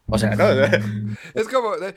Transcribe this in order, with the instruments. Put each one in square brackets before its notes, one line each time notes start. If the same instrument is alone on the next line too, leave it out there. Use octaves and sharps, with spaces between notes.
[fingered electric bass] C2 A2 G3 G#3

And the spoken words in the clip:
O sea, no. Es como,